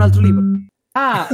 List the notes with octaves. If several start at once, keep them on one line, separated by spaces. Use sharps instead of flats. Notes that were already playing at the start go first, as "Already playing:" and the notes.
Already playing: G2
G3